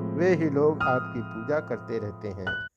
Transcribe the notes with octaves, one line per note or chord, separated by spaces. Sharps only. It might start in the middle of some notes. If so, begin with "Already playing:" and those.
Already playing: A2 F3 G#3 C4
D#6 F6
F#6